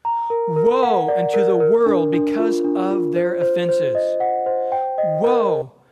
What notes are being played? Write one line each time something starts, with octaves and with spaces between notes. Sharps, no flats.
A#5
A#4
A#4
F#5
D5
A#4
A#4
D4
D4
F4
D4
F4
C5
C5
C5
D#5
F#5
C5
G5
D#5
A#4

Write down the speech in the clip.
Woe unto the world because of their offenses. Woe,